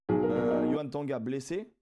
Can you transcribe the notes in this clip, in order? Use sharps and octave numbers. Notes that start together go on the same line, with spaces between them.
B1 G#4
A#4
B2 A#4
D#4